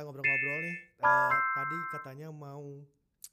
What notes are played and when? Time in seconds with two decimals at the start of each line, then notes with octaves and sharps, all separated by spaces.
0.24 A6 C7 C#7 D#7 E7
1.03 D5 A5 B5 D6 F6 G#6
1.30 C6 E6 G6 C7